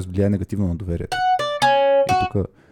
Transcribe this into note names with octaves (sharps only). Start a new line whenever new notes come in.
F#5
D5
C#4
F#4